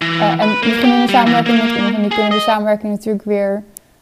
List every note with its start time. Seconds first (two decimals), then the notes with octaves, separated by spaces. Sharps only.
0.01 E3
0.42 B4
0.63 A#3
0.84 G4
1.09 G3
1.26 E3
1.46 A#3
2.11 G#4
2.31 D#5